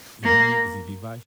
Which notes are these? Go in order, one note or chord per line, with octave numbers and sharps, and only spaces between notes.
A#3